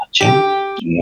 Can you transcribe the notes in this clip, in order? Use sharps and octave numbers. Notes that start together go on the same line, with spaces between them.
G4